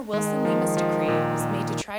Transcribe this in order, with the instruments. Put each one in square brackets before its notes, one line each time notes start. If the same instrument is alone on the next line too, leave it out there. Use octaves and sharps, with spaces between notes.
[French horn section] D#3 [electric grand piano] G#3
[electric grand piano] F3
F3
A#2
A#2